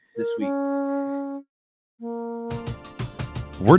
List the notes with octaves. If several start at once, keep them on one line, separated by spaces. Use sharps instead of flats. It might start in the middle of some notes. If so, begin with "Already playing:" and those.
A#4
C#4
A#3